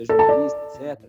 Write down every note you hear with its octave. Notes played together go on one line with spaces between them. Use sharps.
A4
A5
D5